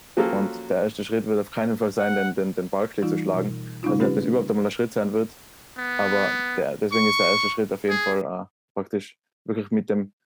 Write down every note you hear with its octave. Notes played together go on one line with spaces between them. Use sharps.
F3 F#3 A#3 C#4 G4 A4
F#5
E3 G3 D#4 F4
B2
C#3 G3 C#4 D#4 F4
C4 C#4 F4 G4 B4
B3
C#6
G#4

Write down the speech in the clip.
Und der erste Schritt wird auf keinen Fall sein, den, den, den Barclay zu schlagen. Ich weiß nicht, ob das überhaupt einmal ein Schritt sein wird, aber der, deswegen ist der erste Schritt auf jeden Fall äh, praktisch wirklich mit dem